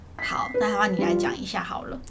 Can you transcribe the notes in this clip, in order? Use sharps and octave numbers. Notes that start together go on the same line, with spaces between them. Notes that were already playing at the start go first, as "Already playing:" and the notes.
B6 C7
B4
G3 F4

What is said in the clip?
好，那的话你来讲一下好了。